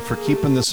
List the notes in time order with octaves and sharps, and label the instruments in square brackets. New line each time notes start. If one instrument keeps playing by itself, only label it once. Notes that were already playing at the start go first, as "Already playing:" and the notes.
Already playing: [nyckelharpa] A#3
[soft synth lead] G#4
[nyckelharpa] A3 [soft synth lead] G4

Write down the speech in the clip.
for keeping this